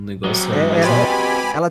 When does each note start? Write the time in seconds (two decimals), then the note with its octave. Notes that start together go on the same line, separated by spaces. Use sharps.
0.24 C3 F#3 G#3
0.82 B2 G4 G#5 B5 C6 G#6 A6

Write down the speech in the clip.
negócio, é, mas ela, não. é- ela